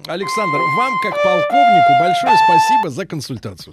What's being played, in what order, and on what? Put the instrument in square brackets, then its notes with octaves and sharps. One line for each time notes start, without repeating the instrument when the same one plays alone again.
[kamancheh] C6
D5
F5
A5